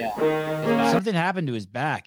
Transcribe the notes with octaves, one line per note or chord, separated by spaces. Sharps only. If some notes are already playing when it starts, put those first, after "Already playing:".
D#3
A#3 C#4 G#4